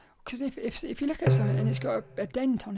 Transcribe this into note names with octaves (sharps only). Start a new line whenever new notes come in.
C3